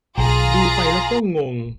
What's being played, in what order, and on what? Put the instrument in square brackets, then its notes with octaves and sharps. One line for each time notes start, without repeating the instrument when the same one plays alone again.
[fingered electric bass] B1 [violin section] F4 G#4 A#5